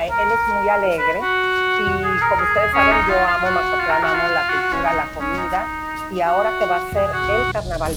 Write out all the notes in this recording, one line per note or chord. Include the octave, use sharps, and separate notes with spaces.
A#4
B4
F#4
G#4
A#4
G#4
G#4
C#4
D#4
F4
F4
F#4
F4
A#4
F#4
F4
F#4
F#4
C#4
D#4
C#4
D#4
F#4
G#4
F#4